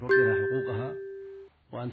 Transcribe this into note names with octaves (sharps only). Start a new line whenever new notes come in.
G4 G6 A6